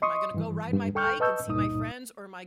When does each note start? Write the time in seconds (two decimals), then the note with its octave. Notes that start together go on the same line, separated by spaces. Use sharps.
0.02 D#5 C6 C#6 D#6
0.34 G2 E3
0.73 G2
0.95 D2 A4 G5 C#6 F6 G6
1.20 B4 D#5 A5 C#6 E6 G6
1.48 C#2 G2 A#2 D#4 D#6